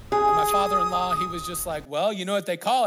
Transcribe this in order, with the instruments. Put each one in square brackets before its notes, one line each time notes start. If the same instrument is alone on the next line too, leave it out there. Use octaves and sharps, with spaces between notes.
[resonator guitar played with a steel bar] G#4 [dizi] D#6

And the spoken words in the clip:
And my father in law, he was just like, Well, you know what they call